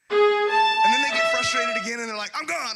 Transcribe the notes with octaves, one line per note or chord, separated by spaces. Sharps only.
G#4
A5
E5